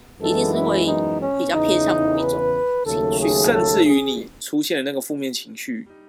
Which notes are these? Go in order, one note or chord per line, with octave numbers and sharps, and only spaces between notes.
F#2 E3 G#3 B3 A4
E4
D#4
C#4
E2 C#3 E3 D#4
B4
D#2 C#3 F#3 A3 A4
G#4
A4
G#4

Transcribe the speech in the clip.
一定是会比较偏向某一种情绪，甚至于你出现的那个负面情绪